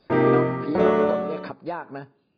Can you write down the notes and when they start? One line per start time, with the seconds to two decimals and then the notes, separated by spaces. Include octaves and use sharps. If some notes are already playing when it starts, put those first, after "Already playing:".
0.10 C3 F3 A#3 D#4 G4
0.75 F#3 A3 D4